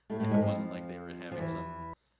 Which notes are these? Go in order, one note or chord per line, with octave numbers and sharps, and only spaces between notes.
A2 A3
A2 A3
G#2 G#3
F2 F3
F3
E2 E3